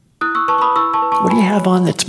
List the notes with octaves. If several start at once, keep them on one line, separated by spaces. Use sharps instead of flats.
E4 D#6 F#6
C#6 E6
B4 A5 C#6
C#6
B5 D#6
E4 C#6 E6
A5 C#6
B4
A5 C#6
F#4 G#5 B5
C#5